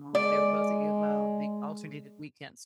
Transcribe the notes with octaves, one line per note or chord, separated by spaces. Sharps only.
G#3 D5